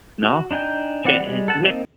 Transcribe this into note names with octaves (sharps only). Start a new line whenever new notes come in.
F#4
D4 D#4 G5 G#5 G6
E3 C4 D5 F#5
G3 G#3
A4 F#5 A5
A#3 C4 D#4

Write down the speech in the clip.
no? Cioè, eh,